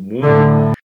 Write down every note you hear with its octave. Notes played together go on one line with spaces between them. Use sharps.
A2 D3